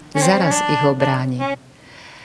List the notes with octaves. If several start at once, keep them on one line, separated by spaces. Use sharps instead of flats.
C#4
C4
C4
C#4
D4
D4
C#4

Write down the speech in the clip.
zaraz ich obráni.